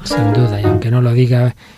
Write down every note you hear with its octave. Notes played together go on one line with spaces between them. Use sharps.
D4 A#4 B4 F5 G#5 A#5
D#4 F4 G#4
F#2 D3 F3 D#4 F#4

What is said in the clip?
Sin duda, y aunque no lo diga